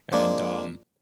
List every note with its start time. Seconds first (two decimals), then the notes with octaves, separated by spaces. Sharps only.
0.12 F3 G#3 A#3 D4